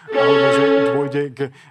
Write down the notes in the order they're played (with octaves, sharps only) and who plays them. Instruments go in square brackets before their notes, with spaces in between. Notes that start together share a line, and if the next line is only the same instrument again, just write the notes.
[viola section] C#4 A4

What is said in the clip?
alebo že dôjde k,